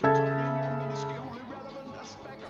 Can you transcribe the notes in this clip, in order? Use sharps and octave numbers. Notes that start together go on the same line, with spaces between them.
C#3 A4 E5 A5 G#6